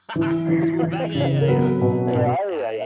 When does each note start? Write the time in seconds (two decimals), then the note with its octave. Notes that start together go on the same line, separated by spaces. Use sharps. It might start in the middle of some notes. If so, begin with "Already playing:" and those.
0.16 E3
0.49 E3
0.83 E3
1.15 C#3
1.41 A#4
1.48 F#3 B3 B4
1.82 B2
2.15 B2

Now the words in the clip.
Solberg-regjeringa. Ja, ja, ja.